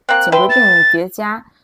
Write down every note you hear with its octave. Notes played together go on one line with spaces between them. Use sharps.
A#3 C4 F#6
B4 E5 G5 C6
A6